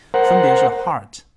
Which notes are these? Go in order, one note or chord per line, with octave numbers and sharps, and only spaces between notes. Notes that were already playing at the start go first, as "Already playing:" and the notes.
A#4 C5 F#5